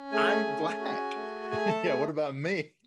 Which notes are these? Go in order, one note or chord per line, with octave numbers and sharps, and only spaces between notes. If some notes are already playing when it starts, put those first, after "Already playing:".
Already playing: C#4
A3 G#4 G#5
C#4
F#4
A3
A3 G#4 G#5
A4 A5
A3 G#4 G#5